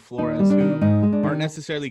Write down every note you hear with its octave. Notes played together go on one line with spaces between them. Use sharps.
D#2 D#4
G3
D4
D#3
G#2 D#4
G#3
D4
D#3